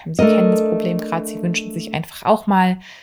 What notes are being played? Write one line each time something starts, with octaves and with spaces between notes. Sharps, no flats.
A3 D4 A#4 D#5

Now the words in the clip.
haben, sie kennen das Problem gerade, sie wünschen sich einfach auch mal